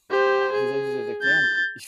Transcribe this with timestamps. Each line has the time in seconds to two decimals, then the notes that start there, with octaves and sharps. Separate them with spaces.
0.11 G4 C5
0.53 G#4
1.22 G6 A6